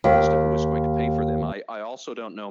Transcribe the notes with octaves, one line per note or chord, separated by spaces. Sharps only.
D#2